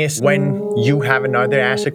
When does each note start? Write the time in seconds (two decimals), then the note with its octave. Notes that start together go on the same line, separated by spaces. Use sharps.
0.21 G3
0.57 G#3
0.94 G#3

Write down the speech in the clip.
is when you have another asset